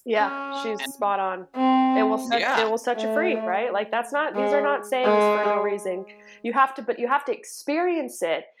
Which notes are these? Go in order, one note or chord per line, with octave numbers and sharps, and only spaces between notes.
C#4
C4
A3
G#3
G#3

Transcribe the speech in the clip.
Yeah, she's and, spot on. It will set yeah. it will set you free, right? Like that's not these are not sayings for no reason. You have to but you have to experience it.